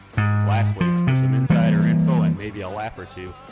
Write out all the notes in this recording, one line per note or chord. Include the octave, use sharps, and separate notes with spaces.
G#2
F3
C3
E3 G3 A#3